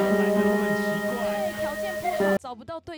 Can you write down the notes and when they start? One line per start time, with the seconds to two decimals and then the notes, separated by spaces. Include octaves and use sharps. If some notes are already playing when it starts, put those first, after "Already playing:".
Already playing: G3 D#5
0.10 G#3
0.36 G#3
2.04 F5
2.11 D#5
2.20 G3 D5